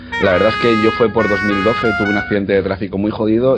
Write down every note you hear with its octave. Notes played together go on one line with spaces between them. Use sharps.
A#4
F#4
G#4
F#4
G#4
F5
F#5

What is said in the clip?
La verdad es que yo fue por 2012, tuve un accidente de tráfico muy jodido